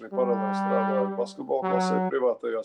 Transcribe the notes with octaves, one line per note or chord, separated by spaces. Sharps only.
G3
F#3